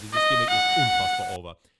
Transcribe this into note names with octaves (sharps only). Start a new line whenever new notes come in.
D#5
F#5